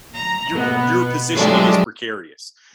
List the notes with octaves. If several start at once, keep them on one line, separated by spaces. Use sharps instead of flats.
A#5
B2 B3
F3 F#3 G#3 A3 D4 G4